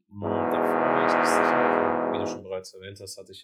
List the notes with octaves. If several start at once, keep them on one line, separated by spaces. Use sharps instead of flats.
E2 G#2 B2